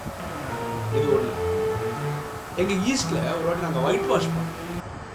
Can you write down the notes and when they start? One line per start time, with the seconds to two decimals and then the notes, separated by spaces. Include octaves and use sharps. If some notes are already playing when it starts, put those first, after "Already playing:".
0.20 F3
0.28 E3
0.34 D3
0.42 C3
0.50 A#2 A#4
0.78 A2
0.91 A4
1.05 G2
1.33 F2 A4
1.53 G2
1.74 A#2
1.96 D3
2.99 E3
3.82 G4
4.54 E3
4.65 F3